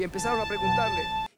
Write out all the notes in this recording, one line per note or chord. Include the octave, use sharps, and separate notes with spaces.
D2 C#3 E3 B3 A5
E2 B2 F#3 B3 A5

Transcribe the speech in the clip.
Y empezaron a preguntarle,